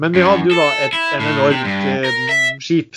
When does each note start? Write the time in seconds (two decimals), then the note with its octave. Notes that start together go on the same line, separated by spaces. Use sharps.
0.15 F#2
0.51 A4
0.93 E4
1.20 A2
1.50 C3
1.65 G2
2.04 A#4
2.29 E5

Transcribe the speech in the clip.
Men vi hadde jo da et en enormt eh, skip